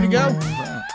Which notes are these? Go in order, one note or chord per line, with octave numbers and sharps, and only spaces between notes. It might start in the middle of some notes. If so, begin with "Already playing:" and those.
Already playing: F#3
D#3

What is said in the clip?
to go.